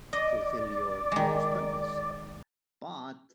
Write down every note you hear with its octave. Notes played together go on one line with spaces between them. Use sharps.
D5 D#5
D#3 G#3